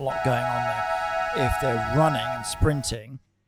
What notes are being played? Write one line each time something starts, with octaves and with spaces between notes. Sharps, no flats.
E5 F#5 G#5 A#5